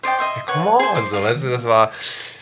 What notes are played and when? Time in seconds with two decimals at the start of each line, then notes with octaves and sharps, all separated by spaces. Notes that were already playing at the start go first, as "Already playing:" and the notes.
0.03 C5 D5 D#5 G5
0.19 D#5 E5 C6
0.48 B4 C#5 F#5
0.79 G#4 C5
0.95 C5 D6
1.14 D5 F5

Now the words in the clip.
ja, come on, so, weißt du, das war,